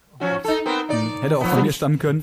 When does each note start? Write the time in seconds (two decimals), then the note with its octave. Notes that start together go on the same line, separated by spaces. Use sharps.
0.20 F3 C#4 F#4
0.44 D#4 A4
0.66 B3 C4 A#4
0.89 D#4 D5
1.41 F3 B3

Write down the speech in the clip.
Oh Gott. Hm. Hätte auch von Find mir ich- stammen können.